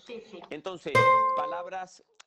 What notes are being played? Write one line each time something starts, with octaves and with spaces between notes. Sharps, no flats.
C5